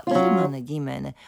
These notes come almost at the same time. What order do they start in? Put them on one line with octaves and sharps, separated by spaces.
F4 C#4 F#3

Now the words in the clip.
ir mana ģimene,